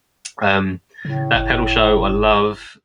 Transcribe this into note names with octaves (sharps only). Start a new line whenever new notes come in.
A2 C#3
G1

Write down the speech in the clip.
Um, that pedal show I love.